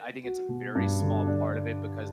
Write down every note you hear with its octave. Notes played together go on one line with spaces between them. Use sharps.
F#4
B2
G2
D3
D4